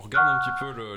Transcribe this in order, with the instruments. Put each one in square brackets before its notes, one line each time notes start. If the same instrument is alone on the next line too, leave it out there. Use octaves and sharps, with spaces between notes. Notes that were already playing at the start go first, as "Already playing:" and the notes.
[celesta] F#5 C#6 F6 F#6